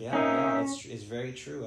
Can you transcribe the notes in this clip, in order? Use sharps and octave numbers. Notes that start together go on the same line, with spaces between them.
A#3 C4 C#4 D#4 E5